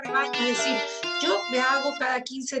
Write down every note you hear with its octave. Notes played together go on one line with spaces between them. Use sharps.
B3 G#4
D4
G4 A#4 E5
F4 F5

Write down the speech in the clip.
rebaño. Es decir, yo me hago cada 15